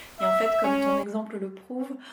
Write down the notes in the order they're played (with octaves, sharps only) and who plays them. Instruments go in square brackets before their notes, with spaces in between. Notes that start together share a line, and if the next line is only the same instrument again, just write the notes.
[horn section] E5
C#4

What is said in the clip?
Et en fait, comme ton exemple le prouve,